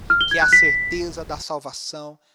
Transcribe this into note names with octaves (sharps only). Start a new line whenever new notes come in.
F6
G7
G#6
F#6
B6